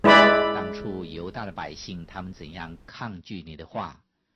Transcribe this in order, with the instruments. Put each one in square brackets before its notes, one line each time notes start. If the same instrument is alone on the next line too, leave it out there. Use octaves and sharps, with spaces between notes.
[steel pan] G#3 E4 B4 D5 B5